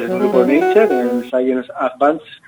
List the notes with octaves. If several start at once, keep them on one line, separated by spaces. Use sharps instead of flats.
F#3
G#3
F#3
D4
E4
F#4
G#4
F#4
B3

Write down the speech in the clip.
del grupo Nature, en Science Advance,